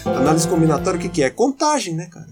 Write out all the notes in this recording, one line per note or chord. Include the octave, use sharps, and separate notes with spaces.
F3 B3 G4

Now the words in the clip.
Análise combinatória, o que, que é? Contagem, né, cara?